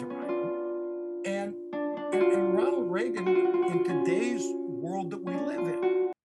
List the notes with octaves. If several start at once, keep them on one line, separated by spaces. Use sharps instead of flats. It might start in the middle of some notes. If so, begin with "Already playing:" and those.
Already playing: B3 F4
C#4
D4
F4
D4
D4
F#4
F4
F4
F#4
F4
F#4
F4
F#4
F4
C#4
C#4
D4
F4
F#4